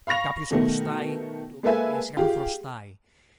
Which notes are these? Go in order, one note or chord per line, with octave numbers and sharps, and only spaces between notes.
F5 B5 C#6 A#6 F7
B2 D#3 A3 B3
G#3 A#3 A4 B4 E5 G#5
F4 G4 G#4